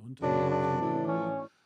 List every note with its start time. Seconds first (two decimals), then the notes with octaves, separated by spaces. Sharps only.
0.20 F#2 C#3 F#3 D4
0.49 D4
0.78 A2 E3
1.06 C#4